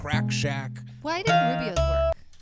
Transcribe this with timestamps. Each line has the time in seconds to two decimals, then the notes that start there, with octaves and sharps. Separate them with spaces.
0.13 B2 G#3
1.27 D#3 E3 F5
1.76 C#2 E4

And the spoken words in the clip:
Crack Shack. Why didn't Rubio's work?